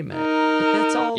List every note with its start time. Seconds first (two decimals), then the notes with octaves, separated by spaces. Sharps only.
0.14 D#4 A#4